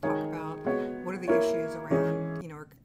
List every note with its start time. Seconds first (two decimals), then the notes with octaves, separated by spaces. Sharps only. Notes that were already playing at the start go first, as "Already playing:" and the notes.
0.03 D#3 G#3 D#4 G#4 C#5
0.65 G#3 B3 F#4 C#5
1.28 A#3 E4 A#4 C#5
1.90 E3 G#3 C#4 G#4